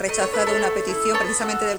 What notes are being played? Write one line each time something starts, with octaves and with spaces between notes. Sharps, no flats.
A3 D#5
C#5
E4 A4 B4
A4 C#5
A3
E4 A4
B3 A4 C#5
F#4 A4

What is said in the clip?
rechazado una petición precisamente del